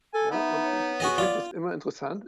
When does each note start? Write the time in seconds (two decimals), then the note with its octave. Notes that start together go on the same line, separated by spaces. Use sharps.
0.14 A4 G#5
0.31 B3 D#4 E5 B5
0.64 C#5
1.00 F#4 G#4 D#5
1.18 F4 D5